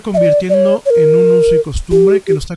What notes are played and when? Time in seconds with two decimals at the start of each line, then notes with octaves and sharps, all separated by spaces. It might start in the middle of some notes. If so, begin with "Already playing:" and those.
0.14 E5
0.17 D5
0.50 D5
0.54 C#5
0.86 C#5
0.90 A#4
1.91 G4
2.27 G4